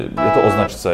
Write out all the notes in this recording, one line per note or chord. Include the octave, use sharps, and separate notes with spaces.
E3 E4
F#3